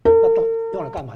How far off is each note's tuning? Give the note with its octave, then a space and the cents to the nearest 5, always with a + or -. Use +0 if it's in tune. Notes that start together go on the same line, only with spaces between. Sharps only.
A#4 -45